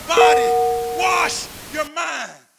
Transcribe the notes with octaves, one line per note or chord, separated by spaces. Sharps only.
A#4 F#5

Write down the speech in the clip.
body, wash your mind,